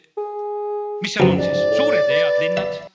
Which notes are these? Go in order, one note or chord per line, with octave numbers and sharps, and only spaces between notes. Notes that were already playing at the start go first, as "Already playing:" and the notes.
G#4
C#2 F#2 F3 B4
G#2 D5
A2
B4
E5